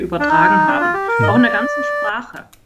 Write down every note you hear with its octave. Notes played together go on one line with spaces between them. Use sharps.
D4
D#4
D4
F4
G4
A#4
D#5
D5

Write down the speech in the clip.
übertragen haben. Mhm. Auch in der ganzen Sprache.